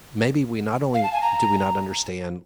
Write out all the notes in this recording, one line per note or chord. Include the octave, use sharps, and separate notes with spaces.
F5
A5
G#5
A#5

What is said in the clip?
maybe we not only do we not understand